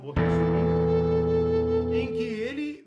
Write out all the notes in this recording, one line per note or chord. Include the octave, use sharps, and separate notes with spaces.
E2 A#2 E3 A4